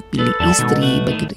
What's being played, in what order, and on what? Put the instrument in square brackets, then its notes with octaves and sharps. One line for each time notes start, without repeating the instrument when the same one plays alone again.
[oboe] A4 [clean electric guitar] B4
[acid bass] E2 [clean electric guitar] G3 A5
[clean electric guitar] G#2 D#3 [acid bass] B2
[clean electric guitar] A3 F#4
A2 D#3 A3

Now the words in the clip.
pilih istri begitu.